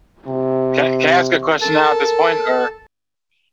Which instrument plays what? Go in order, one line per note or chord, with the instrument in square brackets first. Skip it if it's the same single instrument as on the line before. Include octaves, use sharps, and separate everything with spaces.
[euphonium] C3
[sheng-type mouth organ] A4 A5 [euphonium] A#4